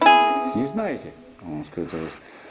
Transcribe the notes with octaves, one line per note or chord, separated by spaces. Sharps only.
E4 G#4